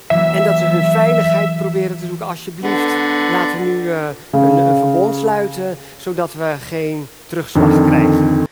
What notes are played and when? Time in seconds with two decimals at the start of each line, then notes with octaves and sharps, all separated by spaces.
0.10 E3 F#3 A#3 E5
2.63 D3 B3
4.33 C#3
7.55 F2 D3 D#3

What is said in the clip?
En dat ze hun veiligheid proberen te zoeken. Alsjeblieft, laten we nu uh, een, verbond sluiten, zodat we geen terugslag krijgen.